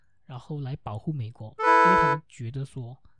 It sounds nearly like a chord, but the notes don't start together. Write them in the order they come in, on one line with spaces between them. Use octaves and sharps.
A4 B4 E4